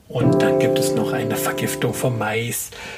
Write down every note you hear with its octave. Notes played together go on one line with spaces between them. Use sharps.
D3 F3 C4 E4 G4